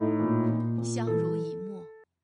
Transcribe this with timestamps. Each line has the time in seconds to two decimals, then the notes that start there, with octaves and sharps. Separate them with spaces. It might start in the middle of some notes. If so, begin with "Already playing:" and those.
Already playing: A2 D#4
0.20 A#2
0.49 A#2
0.78 A#2
1.07 E3 A4